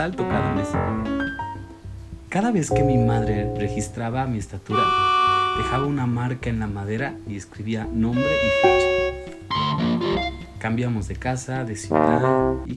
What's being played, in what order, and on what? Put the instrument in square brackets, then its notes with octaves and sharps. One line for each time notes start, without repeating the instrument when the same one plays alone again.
[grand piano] F#3
C#2
D4
F1
A2
C#4
G6
A#5
[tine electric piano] A#1 A#2 D4 G#4 C5 F#5
[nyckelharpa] F#4 D6
C#5
[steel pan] F#4 G5
[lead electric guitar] D2 C6
F3 A#3
G3 F4
F5
[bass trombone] D#2
C3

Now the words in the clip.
alto cada mes. Cada vez que mi madre registraba mi estatura, dejaba una marca en la madera y escribía nombre y fecha. Cambiamos de casa, de ciudad y